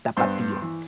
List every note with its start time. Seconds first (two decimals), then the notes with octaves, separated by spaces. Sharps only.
0.17 G2 B3 C5 C6 E6
0.62 E3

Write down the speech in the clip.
tapatío.